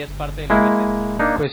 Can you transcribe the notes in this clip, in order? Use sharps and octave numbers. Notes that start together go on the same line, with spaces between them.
G1
G#3 A#3 E4
D1
A#3 D4 D#4